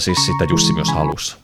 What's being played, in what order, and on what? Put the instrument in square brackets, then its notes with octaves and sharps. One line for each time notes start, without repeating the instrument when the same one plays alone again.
[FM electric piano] B5
C#3 A#5 C#6
E3 G#3
C#3 G#5 B5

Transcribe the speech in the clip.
siis sitä Jussi myös halusi,